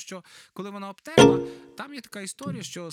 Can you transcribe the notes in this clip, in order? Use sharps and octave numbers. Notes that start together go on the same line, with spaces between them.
C#2 F4 A#4 A5 D6